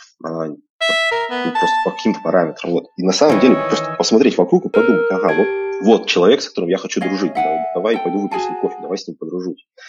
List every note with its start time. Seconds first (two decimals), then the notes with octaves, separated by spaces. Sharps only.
0.81 E5
1.12 A#4
1.31 B3
1.55 A5
3.29 D#3 E3 C#5 D#5 G#5 E6
4.74 A#4 F6
5.28 G4 A5 G#6 D7
7.01 C#5 D#5 F5 G#5
7.35 E5 F#5 G#5
7.93 A4 G5
8.31 F#4 G#4 G#5 A5